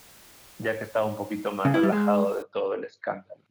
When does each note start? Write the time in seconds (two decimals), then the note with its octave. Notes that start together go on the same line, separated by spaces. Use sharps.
1.65 C#3
1.74 E4
1.83 G3
1.92 G#3